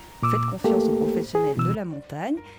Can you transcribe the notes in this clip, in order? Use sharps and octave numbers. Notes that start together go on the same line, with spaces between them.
A#2 D6 E6
A3 A#3 G4 A4
G#4
B2 E3 E6